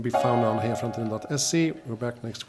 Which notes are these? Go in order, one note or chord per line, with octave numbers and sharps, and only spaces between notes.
C#5 D#5 F5 F#5 G#5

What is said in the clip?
be found on hejaframtiden.se. We're back next